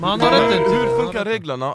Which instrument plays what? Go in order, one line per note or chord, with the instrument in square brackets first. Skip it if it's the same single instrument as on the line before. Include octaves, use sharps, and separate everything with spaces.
[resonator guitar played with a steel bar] A#3 E4 [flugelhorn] A#4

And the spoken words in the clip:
Men han har Hur- rätten hur, till hur det, funkar reglerna?